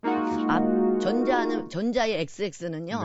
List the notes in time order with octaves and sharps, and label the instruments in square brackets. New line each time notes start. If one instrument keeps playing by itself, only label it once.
[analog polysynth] G#3 A#3 D#4 F4 F#4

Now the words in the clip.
좋게 아, 전자는 전자의 XX는요.